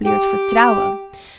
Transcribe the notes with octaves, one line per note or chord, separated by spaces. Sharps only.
G4